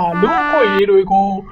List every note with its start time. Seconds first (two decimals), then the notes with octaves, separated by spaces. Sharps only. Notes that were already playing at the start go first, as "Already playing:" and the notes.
0.13 D4
0.25 E4
0.37 D4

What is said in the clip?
လူ့အခွင့်အရေးတွေကို